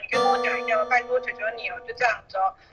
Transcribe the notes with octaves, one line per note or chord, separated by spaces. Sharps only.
A#3 B3 D5